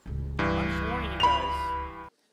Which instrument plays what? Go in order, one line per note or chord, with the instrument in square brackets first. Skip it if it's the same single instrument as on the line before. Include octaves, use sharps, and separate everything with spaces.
[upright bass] D1 C#2
[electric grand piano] G2 E3
[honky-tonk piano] B5 F7